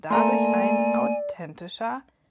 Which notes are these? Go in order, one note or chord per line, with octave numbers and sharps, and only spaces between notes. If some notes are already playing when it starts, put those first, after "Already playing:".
A3 A#3 A4 D5 G#5 A#5 C6